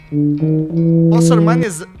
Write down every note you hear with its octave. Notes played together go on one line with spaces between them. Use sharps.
D3
D#3
E3